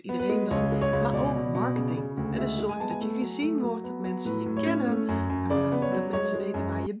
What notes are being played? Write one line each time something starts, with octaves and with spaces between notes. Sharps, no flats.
B3
B4
G#3
C#2 C#5
G#3
C#5
C#2
B2 D5
B2
B2
C#3
C#3
D2
G#3 E5
G#3
G#5
B3 A5
G#5
A3
F#3
A3
F#3
B3
F#3
A2 B4
A2
C#5
C#4
A3
F#2
F#2
C#3 D5
B3
C#5
F#3
G#3 C#5
G#3
F#2